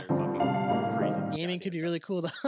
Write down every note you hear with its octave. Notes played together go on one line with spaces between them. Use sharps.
G2 D3 F3 C4
C3 G3 D4 F5 A5
F5
A2 G3 A#3 F5
D#3 G3 C4 D#4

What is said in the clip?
other fucking crazy. gaming could be goddamn really cool though.